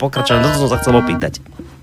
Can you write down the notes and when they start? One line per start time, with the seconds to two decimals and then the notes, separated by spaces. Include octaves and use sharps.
0.16 C#4 C#5 G7
0.29 B4 D#5 E5 A5
0.72 A#4 G5
0.89 B3